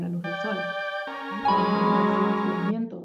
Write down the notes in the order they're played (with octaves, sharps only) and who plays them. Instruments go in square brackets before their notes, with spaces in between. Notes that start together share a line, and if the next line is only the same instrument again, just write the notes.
[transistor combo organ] D5 G5
C#4 A#4
[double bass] F#3 G#3 [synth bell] G#5 B5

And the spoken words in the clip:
la luz del sol, o de, hacer un estiramiento,